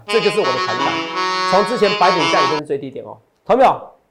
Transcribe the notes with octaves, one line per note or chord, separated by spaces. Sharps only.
G#3
G#3
F#3
F#3
F#3
C#3 E3
F#3
G#3
F#3
E3
F#3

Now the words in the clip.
这就是我的盘感。从之前白点下影线是最低点哦，同没有？